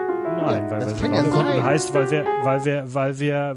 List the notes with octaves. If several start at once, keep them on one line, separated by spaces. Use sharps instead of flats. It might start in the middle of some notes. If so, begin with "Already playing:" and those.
Already playing: F#4 G#4
F4
E4
D#4
D4
D4
F4
F4
F#4
G4
G#4
G#4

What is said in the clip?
Nein, Ja, weil das wir ja erlauben konnten heißt, weil wir, weil wir, weil wir,